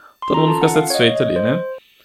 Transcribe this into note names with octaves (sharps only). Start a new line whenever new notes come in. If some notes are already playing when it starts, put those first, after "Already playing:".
C6
C#4 F4 A4 A#5
A5
F#5
F5
C#5
D#5
D#5
C5